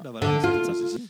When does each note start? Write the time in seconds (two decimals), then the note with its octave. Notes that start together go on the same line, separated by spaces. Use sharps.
0.22 D3
0.44 F4